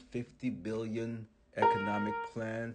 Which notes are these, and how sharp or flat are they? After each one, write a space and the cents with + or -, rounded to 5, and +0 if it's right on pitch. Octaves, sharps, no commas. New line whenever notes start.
A#4 -10